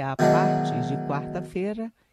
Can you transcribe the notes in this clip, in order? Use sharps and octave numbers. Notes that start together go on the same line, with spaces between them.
B2 D#3 E3 F#3 G#3 D4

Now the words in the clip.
a partir de quarta-feira